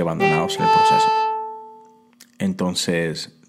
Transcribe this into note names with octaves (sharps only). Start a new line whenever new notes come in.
G4
A4